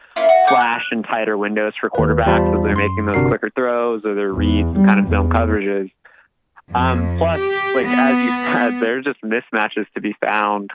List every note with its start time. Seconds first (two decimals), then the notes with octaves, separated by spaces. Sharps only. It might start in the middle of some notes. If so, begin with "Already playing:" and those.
0.16 A#3 C#4 E4 F4
0.29 F#4
0.47 F#5 G#5 D6 G6
0.60 F#6
1.95 D#2 B4
2.26 E2 G3 F4 C5 A5 B5
2.72 F#2 C6
3.14 G1 C3 D4 F#4 A#4 C7
4.34 E2
4.75 G3
5.04 E2
6.73 F2
7.37 G4
7.84 B3